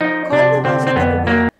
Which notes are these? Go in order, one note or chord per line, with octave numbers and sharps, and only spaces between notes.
F3 D#4
C3 D4
D3 C4
C4
F2 B3
F#3 A#3